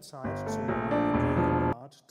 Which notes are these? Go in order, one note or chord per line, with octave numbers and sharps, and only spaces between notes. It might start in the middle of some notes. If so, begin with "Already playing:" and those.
G1
A3
A#1
D4
E1
F3